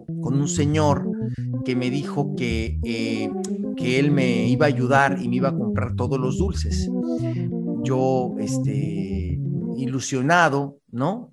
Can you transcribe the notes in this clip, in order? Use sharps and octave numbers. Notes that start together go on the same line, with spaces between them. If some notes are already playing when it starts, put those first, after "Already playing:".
E3
D3
F3
G2
G2
F#3
A3
B2
B2
C4
F4
G3
G3
D3
F3
D#2
D#2
A#3
C#4
F#4
G3
G#3
C4
E3
E3
F#3
B3
B2
B2
A#3
C#4
F#3
F#3
E3
G#3
G2
G2
D3
G3
D#2
D#2
F#3
B3
E4
B2
F3
A#3
D4
C3
F3
G#3
C4
C3
C#3
E3
G3
E2
C#3
F3
A#3